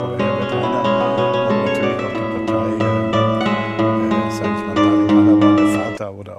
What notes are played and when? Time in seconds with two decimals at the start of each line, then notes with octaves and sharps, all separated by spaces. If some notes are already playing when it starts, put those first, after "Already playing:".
Already playing: B2 D4
0.19 G#3 C#4
0.42 C#4
0.52 B2
0.63 E4
0.84 G#3 C#4
1.00 B3
1.17 B2 C#4
1.33 C#4
1.50 G#3 A4
1.66 C#5
1.83 B2 D5
1.99 E5
2.15 A2 E5
2.48 A2
2.80 A2 E5
3.13 A2 D5
3.41 F#5
3.46 G#3 E5
3.79 A2
4.11 G#3
4.44 G#3
4.76 G#2 D5
5.09 G#2
5.41 G#2 D5
5.58 E5
5.74 E5